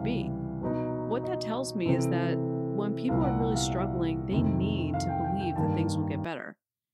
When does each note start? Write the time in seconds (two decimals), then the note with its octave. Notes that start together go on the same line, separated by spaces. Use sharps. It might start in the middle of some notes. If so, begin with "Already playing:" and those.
Already playing: C#2 C3 E3 G3 F5
0.61 B2 F#3 B3 D#4
1.23 D#5
1.86 C3 E3 A3 C4
3.09 C2 A#2 G3 B3 F5
3.24 F#5
3.40 F#5
3.55 F5
3.71 E5
4.32 F2 C3 D#3
4.94 F5
5.09 G5
5.24 G5
5.40 G5
5.56 G2 D#3 G3 A#3 A5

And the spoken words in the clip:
be. What that tells me is that when people are really struggling, they need to believe that things will get better.